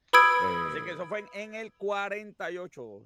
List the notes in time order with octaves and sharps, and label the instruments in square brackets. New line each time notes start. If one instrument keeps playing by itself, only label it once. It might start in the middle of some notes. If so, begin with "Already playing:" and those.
[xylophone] B4 B5 D#6 E6 G#6 D7